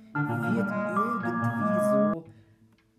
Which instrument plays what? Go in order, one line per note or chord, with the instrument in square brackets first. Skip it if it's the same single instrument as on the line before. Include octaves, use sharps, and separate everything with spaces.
[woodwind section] D3 D4 [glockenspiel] F6
[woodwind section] A#2 A#3
[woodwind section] A#2 A#3 [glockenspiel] F6
[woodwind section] G3
[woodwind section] G#3 [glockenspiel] F6
[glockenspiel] D6
[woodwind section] A#2 A#3 [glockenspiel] G#6
[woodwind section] A#2 A#3
[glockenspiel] D6
[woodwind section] G#3
[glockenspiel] D6